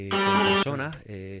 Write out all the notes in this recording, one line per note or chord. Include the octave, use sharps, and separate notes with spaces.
G3
G#3
G3